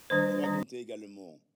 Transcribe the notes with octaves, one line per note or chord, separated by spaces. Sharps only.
D#3 G3 D4 C5
D#3 G3 D4